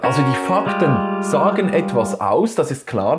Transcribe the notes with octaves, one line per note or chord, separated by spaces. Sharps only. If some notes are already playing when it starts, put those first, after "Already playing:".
C#4 F#4 A#4
G3 G#3 F4 G4